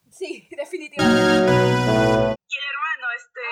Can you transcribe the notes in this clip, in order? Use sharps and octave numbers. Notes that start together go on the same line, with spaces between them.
A#2 F#3 A#3 D#4 F6 G#6
B1 D#4 B4
A2